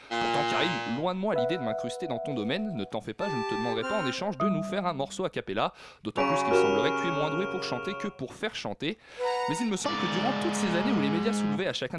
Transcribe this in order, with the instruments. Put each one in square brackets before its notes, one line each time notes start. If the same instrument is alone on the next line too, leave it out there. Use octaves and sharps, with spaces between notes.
[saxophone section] A#2
[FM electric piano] B4 E5 F#5
[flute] G4 [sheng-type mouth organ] A5
[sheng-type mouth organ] C4 F6 [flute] C6
[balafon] G3
[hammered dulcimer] C#3 F#3 B5 [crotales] C#6 D7 F7
[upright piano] F#4 G4 A#4 [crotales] F6 E7
[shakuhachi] B4 [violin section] F#5 A#5
[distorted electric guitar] G#2 D5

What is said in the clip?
Pourtant Karim, loin de moi l'idée de m'incruster dans ton domaine, ne t'en fais pas, je ne te demanderai pas en échange de nous faire un morceau a cappella, d'autant plus qu'il semblerait que tu es moins doué pour chanter que pour faire chanter. Mais il me semble que durant toutes ces années où les médias soulevaient à chacun